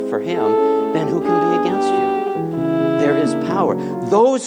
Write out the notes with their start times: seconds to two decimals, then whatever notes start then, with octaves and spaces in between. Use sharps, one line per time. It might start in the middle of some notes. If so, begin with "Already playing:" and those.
Already playing: G#3 C4 E4
0.13 G#3
0.35 E4 A4
0.58 C#4
0.79 A3
1.03 G4
1.24 D4 G#4
1.46 B3
1.68 G3 G4
1.91 F#4
2.14 G#3
2.35 E3
2.57 C#3 E4
2.79 C#3
3.02 D4
3.24 A#3
3.47 F#3
3.68 F#3
3.91 F4